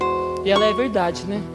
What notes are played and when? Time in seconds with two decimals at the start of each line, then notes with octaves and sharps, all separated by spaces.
0.01 F#4 C5
0.56 C#6